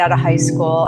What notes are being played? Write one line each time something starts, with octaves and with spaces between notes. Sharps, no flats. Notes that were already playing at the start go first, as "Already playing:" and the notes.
C3
B2
E3
D3
B2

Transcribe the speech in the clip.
out of high school.